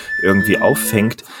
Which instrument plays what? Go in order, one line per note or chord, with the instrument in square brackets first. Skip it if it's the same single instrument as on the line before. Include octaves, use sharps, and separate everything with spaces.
[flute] A6
[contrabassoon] A2
[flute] B4